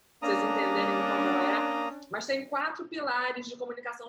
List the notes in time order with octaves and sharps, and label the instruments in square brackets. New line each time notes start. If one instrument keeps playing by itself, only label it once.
[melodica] A#3 A#5 D#6 [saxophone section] C#4 D4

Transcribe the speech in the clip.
vocês entenderem como é. Mas tem quatro pilares de comunicação.